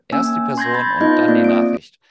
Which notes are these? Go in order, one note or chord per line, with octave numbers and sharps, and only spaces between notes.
A#3 C#4 G#5 E6
C6 G6 G#6 A#6
B5 G6 A6
B3 D#4 F4 D#5 G6
A#3 C4 F4 D5
D#6 D7